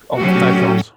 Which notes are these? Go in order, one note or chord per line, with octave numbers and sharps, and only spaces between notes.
F#3 A3 C#4 F#4 G4